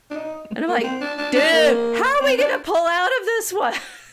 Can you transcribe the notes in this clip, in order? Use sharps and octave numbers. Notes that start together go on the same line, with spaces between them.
D4
D#4
A#3
C4
D4
D4
D4
A#3
C4
D4